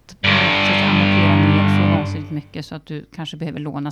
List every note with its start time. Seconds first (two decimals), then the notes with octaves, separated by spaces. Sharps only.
0.24 G2 D3